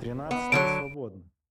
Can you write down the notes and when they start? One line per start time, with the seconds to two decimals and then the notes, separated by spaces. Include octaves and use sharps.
0.31 B3
0.52 D3 F3 F#3 D7